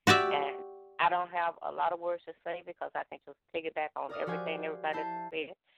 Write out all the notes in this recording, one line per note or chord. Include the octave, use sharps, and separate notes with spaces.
F#4 G4 D5 E5
A#4 D5 D#6 F6
F3 F#4 G4 C5 G#5 G6
E4 A5 G6 C7